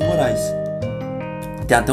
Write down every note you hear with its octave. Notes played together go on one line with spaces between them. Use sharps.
D#5
C5